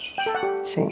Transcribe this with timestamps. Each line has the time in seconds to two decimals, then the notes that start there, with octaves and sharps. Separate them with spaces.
0.18 G5
0.26 A4
0.35 F#5
0.43 G4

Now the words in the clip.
Sí.